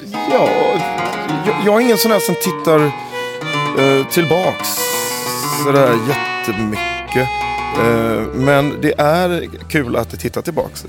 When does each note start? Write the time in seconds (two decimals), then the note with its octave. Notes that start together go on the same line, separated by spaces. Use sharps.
0.14 B3 D#4 G#4
0.30 A#3 D4
0.46 G#3 B3
0.79 F#3 A#3
0.98 F3
1.05 F#3
1.13 F3 G#3
1.28 D#3 F#3
1.46 D3 F3 G#4
1.79 A#4
2.44 D3
2.78 B2 G#4
3.11 B4
3.41 D#3 D5
3.53 D3
3.66 B2
3.77 A#2 D5
4.10 D5
4.43 G#2
4.59 G#2
4.76 G#2 B4
4.87 G#2
4.93 A#2
5.10 B2
5.26 B2
5.43 D3
5.52 B2
5.59 D3
5.75 D3
5.86 D3
5.93 B2
6.08 A#2 F#4
6.25 B2
6.75 B2 F4
7.08 G#4
7.41 B2
7.58 B2
7.75 D3
8.41 B4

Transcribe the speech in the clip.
ja, jag, jag är ingen sån här som tittar eh, tillbaks sådär jättemycket. Eh, men det är kul att titta tillbaks.